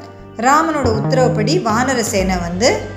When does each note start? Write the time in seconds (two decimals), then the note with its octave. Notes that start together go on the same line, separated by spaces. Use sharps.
0.84 F#2
0.94 C#3
1.04 D#3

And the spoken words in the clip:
ராமனோட உத்தரவுப்படி வானர சேனை வந்து